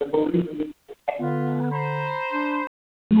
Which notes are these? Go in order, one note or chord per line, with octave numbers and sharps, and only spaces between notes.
D3 B3 F4 B4
C5 A#5 B5
D4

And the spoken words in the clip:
the believer needs to exercise. You